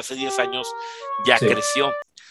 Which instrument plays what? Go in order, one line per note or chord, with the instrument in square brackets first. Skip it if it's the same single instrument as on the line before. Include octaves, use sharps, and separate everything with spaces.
[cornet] G4
A#4
C#5
D5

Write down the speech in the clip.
hace 10 años ya Sí. creció.